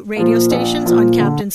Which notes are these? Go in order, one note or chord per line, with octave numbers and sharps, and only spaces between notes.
A#2 F3
A#1
A#2 F3
D3